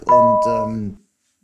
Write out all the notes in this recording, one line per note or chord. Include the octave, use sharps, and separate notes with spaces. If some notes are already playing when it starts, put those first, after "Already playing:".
D#5 B5